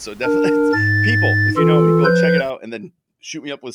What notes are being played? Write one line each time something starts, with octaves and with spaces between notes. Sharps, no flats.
D4 A#4
G#2 A6
E3 F4 A4
F3 B4 G6